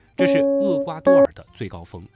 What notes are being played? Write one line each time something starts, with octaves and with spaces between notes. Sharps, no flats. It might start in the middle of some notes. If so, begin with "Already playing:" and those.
C#4 C#5
C#4 C#5